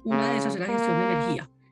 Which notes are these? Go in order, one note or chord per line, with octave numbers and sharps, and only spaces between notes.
C#3
A#3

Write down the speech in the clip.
Una de esas era gestión de energía.